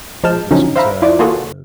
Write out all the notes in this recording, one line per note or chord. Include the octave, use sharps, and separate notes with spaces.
F3 G#3 A5 F6 G6 E7
D3 F3 F#3 C#4 D#4
C5 E5 F5 A#5 B5 E6
E4 F4 D5
A#3 F4 F#4 G#4 A4 B4